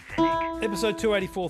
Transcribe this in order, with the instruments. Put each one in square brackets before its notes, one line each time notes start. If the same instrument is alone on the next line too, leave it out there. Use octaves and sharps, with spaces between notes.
[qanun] E4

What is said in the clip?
Fenech. Episode 284.